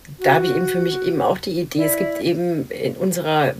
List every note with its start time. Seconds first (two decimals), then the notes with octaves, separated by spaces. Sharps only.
0.19 F#4
1.77 E4 D5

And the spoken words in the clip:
da habe ich eben für mich eben auch die Idee, es gibt eben in unserer